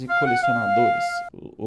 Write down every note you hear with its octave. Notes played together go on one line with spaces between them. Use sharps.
F5
F#5
F5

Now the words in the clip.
e colecionadores. O,